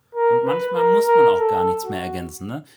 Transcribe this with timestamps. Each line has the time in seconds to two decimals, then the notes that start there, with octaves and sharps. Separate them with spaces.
0.15 A#4
0.45 B4
0.76 A#4
1.07 A#4
1.38 A4
1.85 F#4